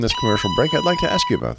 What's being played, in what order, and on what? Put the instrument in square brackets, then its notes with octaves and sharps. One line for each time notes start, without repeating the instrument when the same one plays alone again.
[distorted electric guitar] A#5 B5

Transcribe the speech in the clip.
this commercial break, I'd like to ask you about